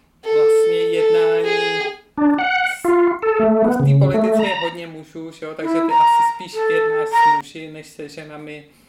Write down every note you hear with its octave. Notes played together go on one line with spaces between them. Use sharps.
A4
A4
G#4
D4
F#5
F4
A4
A3
B3
C#3
A3
A#5
E4
A#5
A4
A#5